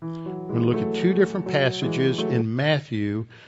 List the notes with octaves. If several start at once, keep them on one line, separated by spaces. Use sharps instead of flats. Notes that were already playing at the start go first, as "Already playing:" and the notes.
E3
F#3
E3 G#3
F#3 A3
F#3
E3 G#3
F#3 A3